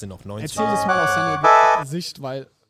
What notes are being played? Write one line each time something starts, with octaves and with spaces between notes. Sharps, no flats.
C#4 D#5
C#5 F#5 D6 F#6
A4 B4 D#5 E5 G#5 D6